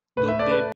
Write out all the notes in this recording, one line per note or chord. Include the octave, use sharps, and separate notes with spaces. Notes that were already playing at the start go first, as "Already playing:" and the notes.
A2 B4
E5
A3 D5
B4